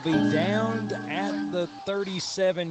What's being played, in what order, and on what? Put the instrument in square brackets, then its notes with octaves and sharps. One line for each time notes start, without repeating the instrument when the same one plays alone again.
[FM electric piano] A#2 G#3 D4 G5 G6 G#6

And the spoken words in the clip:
be downed at the 37